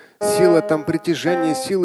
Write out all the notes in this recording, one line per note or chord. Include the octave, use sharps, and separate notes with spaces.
G#3
C4